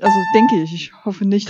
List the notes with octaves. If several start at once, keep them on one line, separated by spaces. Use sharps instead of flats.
A5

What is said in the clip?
Also denke ich. Ich hoffe nicht.